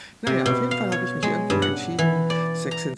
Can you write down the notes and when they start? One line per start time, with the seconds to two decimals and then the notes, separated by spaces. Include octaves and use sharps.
0.27 C3
0.46 B2
0.71 F5
0.92 C#5
1.23 G#3
1.50 G2
1.62 F#5
1.99 E3
2.30 D5
2.71 A#5